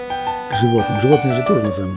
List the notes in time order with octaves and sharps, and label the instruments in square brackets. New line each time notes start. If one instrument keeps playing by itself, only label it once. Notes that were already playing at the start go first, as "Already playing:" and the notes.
Already playing: [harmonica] B3
[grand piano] G5
A5
G5
[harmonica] B3 D4 [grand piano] G5
[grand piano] G5
F#5
E5
D5
C#5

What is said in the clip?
к животным. Животные же тоже на самом